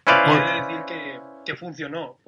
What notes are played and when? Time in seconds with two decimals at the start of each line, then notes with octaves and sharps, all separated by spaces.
0.07 C#4 E4 B4 C5 D5 F5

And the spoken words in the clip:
y he de decir que, que funcionó.